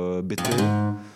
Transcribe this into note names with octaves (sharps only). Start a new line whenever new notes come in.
F2
C3
C#3
G#2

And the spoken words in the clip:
byty,